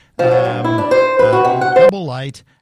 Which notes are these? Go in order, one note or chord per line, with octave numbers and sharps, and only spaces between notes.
F3
F#3
G2
E4
D4
C5
B4
F#4
C3
F#5
C5